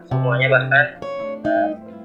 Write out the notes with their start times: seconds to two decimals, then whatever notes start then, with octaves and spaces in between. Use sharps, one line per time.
0.11 C3
1.02 C#5
1.45 D#4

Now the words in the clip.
semuanya bahkan uh,